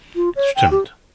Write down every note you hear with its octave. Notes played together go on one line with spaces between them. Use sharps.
F4
C#5
G5
G4